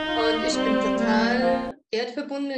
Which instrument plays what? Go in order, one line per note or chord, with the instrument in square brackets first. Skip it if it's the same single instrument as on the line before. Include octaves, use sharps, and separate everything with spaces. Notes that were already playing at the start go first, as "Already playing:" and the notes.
Already playing: [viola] D#4
[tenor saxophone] F4
A#3
[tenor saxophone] G3 [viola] C4
[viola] A#3
[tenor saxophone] F3